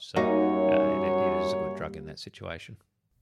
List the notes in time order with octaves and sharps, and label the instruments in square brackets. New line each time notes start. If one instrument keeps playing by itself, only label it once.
[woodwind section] F#2 [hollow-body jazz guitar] G3 A#3 F#4 [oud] D#4 [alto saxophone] C#5